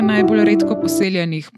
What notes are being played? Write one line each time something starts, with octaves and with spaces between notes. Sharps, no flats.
B2 G4
F#4
E4
G3 E4
D4
D3 E4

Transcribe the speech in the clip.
najbolj redko poseljenih.